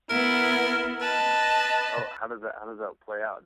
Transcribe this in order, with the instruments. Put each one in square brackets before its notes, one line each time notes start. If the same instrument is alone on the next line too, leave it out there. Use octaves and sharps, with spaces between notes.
[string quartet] B3 E4 [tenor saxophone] A#4
[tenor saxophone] B4 [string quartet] D#5 A5